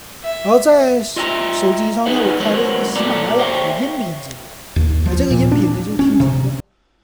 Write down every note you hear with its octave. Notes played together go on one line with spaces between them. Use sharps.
E5
F4 D#5 E5 G5 A#5
D#4 G#4 B4 F#5
F#3 G#3 A#3 C4 C#5 F#5
A#2 A3 F#4 A4 D5 A#5
C5 C#5 E5 F5 G5
D#2
F3
A#2
D4
C#4
C3